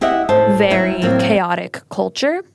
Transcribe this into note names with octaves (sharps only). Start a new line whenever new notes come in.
E4 G4 D#5 E5 F#5
A2 C5 A5
F#3 G3 E4
A2 F#3 A#3 C4